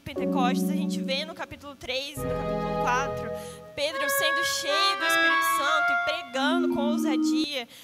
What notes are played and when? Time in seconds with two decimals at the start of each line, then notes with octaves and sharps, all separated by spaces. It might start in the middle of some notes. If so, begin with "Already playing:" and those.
0.16 F#3 G#3 C#4 D4 F#4 C#5
2.17 E1 C3 G#3 G#4 B4 D#5
3.92 C#5
4.69 G4
5.01 E4
5.30 C#6
5.67 F5
6.35 C4
6.51 F4
6.70 A#3
6.90 D#4
7.06 D#4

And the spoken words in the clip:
Pentecostes, a gente vê no capítulo 3 e no capítulo 4 Pedro sendo cheio do Espírito Santo e pregando com ousadia,